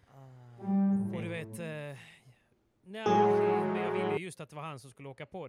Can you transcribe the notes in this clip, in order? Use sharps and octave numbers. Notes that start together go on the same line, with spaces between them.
G3
A2
A2 F#3 G#3 G#4